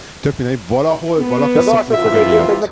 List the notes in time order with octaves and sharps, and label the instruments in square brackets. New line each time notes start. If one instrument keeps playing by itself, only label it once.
[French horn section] B3
[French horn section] C3 E3 F4 [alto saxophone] E5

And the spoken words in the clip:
Tök mindegy, valahol valaki szokni fog emiatt.